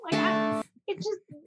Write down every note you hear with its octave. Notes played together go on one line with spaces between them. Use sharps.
A3 D4 A4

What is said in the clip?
Like, I, it just